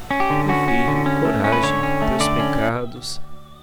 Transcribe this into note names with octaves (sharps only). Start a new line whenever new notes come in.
C#4
G4
D3
C#4 F#4
C#4
D3
C#4
A3
C#4
B4
D3 C#5
C#4
A3
D3 D5
C#4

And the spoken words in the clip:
Meu filho, coragem, teus pecados